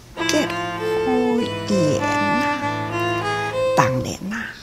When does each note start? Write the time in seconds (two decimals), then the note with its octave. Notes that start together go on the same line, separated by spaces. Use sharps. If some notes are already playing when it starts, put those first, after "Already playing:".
0.17 A2 F3 E4
0.48 F4
0.78 A4
1.40 G#2 E3 B4
1.69 C5
2.00 D4
2.61 A2 E3 D4
2.91 F4
3.22 G#4
3.52 C5